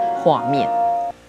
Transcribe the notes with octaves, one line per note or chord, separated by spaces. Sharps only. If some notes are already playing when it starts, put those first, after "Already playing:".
Already playing: F#3 A#3 C#5 D#5
C#4 F#5
D#4 D#5 F5
A#3